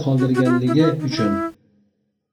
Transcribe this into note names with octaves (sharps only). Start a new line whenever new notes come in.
F#4
F#4
E4
F4
E4
D#4
E4
D#4
D#4
E4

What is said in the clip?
qoldirganligi uchun.